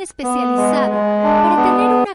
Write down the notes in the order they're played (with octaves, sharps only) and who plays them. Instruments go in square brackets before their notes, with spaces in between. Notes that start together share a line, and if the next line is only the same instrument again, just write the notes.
[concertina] B3
G#3
G#3
D4
B3